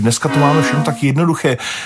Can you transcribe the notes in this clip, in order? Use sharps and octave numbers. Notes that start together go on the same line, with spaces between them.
G#3 C#4 D#4 F#4 B4
C#4
B3
A#3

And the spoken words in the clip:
Dneska to máme všechno tak jednoduché